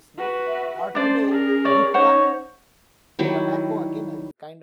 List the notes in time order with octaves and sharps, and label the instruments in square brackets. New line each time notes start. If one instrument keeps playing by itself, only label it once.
[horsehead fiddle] F#4 B4
[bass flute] E5
[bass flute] C#4 [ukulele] D4 D5 [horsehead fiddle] C5
[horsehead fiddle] G#4 A#4
[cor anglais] C#5 [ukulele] D5
[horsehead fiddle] C#4 D#4 [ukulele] C5 F#5 [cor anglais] C#5
[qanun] D#3 F#3 G3 E4